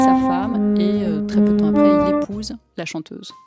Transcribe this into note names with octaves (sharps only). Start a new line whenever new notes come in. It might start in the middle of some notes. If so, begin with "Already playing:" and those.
Already playing: C4
G#3
G#3
D4